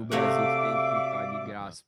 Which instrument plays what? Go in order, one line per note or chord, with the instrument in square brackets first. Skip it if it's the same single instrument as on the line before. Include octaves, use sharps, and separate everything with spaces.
[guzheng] C3 A3 F#4 [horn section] D5 E5 [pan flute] F5 [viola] D6